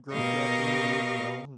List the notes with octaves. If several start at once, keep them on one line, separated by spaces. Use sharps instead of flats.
B2 G4 A#4 D#5 F5 C#6